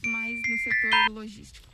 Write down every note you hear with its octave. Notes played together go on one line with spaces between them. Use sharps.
D7
C7
A6 B6
A#5 B5 G6 C7 D#7 G7